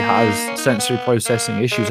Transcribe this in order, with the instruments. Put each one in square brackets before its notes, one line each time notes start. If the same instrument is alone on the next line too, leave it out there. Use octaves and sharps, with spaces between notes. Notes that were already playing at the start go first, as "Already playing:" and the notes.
Already playing: [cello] A#3
[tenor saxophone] D#4
C#4
D#4
C#4
B3
A#3
G#3